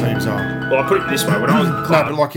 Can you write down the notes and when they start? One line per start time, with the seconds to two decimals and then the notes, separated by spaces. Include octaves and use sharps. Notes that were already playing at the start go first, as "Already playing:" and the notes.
Already playing: C2 C3 E3 A3 D#4
0.15 F#6
0.38 G#6
0.62 F#6
0.79 C#6
0.86 D#6
0.93 E6
1.01 F#6
1.08 F#1 F#2 E3 A3 G#6
1.31 F#6
1.54 E6
1.71 D#6
1.77 E6